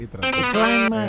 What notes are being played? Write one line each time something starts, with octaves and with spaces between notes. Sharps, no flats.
C4
C4
B3
F3
G3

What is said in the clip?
literature. A Klein Mind.